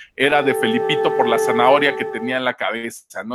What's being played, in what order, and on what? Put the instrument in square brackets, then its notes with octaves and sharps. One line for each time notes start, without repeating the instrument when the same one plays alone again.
[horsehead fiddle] G4 A4